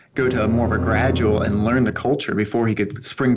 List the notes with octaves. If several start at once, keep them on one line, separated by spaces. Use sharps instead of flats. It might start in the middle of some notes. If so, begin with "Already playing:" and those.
F2 B2 D#3 F#3 G3